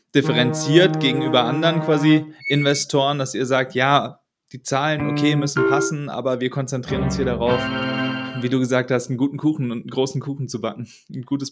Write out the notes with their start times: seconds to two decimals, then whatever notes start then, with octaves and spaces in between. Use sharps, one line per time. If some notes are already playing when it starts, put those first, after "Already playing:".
0.23 D#3
2.40 C#7
5.00 D3
5.57 E4 G4 F6
6.87 C#2 F#2 G3
7.45 A2 C3 C4 F6 G6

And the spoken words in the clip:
differenziert gegenüber anderen quasi Investoren, dass ihr sagt, ja, die Zahlen, okay, müssen passen, aber wir konzentrieren uns hier darauf, wie du gesagt hast, einen guten Kuchen und einen großen Kuchen zu backen, ein gutes